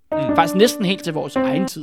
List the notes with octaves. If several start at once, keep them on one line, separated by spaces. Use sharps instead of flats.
D#4
D4
C4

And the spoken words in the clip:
Mm. Faktisk næsten helt til vores egen tid.